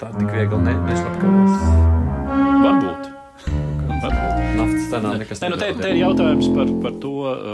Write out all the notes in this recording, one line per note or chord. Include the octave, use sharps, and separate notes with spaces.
G#2
F2
F3
G3
E2
C#2
C#4
D2
G5
A#1 F5
D#4
F1